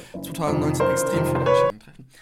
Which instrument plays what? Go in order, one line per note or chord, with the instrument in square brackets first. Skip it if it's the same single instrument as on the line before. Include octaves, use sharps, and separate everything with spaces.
[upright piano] F#1
F2 C3 D#3
F#1 A#4 C5
F2 C3 D#3
C5
B4 C#5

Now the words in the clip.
2019 extrem viele Entscheidungen treffen.